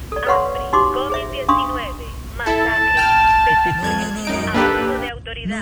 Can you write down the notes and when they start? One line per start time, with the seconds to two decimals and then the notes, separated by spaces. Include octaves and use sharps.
0.12 A4 D5
0.26 B4 C#5 F5 F#5 C6 C#6
0.73 D#4 F#4 G4 C6 D6
1.10 G#4 C5 E5
1.49 D4 F5 C6 C#6 D#6
2.46 E4 A4 A5
2.97 G5 F6
3.83 F2 G#6
4.25 F#2 D#4 D7
4.54 A#3 D4 G4 A4 B4